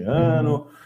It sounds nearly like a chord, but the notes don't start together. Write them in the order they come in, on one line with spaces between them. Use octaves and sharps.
D3 A#3 B2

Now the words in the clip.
ano,